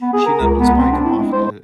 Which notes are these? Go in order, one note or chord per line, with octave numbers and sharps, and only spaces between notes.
B3
G#4
A#4
C#2
B3
C4
D4
E4
G#3
C5